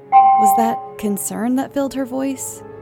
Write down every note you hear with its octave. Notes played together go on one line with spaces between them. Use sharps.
G5 C6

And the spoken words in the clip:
Was that concern that filled her voice?